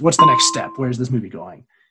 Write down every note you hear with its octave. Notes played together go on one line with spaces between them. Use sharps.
E4 C6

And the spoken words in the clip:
What's the next step? Where's this movie going?